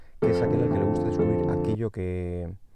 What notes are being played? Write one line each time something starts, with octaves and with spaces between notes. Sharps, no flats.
F2 A4
D3
F2
F3
F2 A4
D3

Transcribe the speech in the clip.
que es aquel al que le gusta descubrir aquello que,